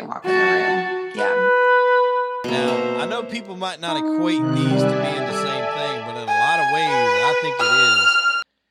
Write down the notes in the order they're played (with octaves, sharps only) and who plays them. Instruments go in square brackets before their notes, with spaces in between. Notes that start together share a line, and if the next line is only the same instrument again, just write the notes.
[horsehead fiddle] F#4 A5
[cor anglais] B4
[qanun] B2 A#3
C5 E5 A#5
[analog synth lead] D#4
[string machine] C3 D#3 F#6
[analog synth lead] G3 [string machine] D5 E5 G#5
[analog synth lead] A4
[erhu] G#5
B4
F6